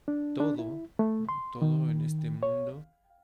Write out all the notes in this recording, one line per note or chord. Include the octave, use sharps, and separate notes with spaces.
D4
D4
E4
A3
C6
D#3
C#5